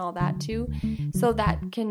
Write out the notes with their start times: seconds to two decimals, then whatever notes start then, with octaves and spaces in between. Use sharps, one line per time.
0.20 D3 F#3
0.36 D3
0.52 D2
0.67 D2
0.83 D2 A3
0.99 D3
1.14 D3 F#3
1.31 D2
1.46 D2 E3
1.62 F#3